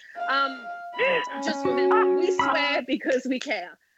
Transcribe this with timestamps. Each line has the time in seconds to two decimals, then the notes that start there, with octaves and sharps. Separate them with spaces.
0.18 F5
0.95 B5
1.31 C#4
1.65 F#4
2.39 C#4 B5 E6 F6